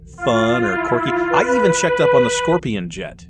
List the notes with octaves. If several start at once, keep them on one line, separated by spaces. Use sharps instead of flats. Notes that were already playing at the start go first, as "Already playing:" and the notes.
F4
E4
F4
B4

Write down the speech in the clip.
fun or quirky. I even checked up on the Scorpion jet.